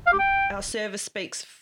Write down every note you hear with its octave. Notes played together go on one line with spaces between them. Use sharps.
F5
G4
G5